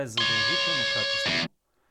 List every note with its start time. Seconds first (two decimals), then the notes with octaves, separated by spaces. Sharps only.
0.18 C#5 C6
1.26 E2 G#2